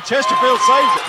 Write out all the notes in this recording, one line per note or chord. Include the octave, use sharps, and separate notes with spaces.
C6
C6